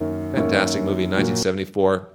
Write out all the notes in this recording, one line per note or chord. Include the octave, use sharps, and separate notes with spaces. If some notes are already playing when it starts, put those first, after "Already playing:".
Already playing: F#2 D#3 A#3 C#4
F#2 D#3 A#3 C#4
A#2 F#3 A#3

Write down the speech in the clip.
Fantastic movie, 1974.